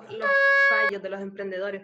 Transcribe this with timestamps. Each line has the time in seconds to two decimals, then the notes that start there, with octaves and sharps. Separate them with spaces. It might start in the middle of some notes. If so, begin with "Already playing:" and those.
0.24 C#5